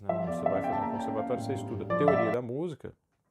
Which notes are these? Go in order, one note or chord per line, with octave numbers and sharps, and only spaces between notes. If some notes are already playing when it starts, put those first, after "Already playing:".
F3 E5
E2 D5
C#3 E5
F5
E2 G5
A5
A#3 A#5
C#4 G5
C#4 F5
A2
G2
G2
F3 D5
G2 E5